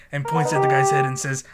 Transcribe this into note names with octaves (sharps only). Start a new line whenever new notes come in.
A#4
B3
D#4
G4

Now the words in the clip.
and points at the guy's head and says,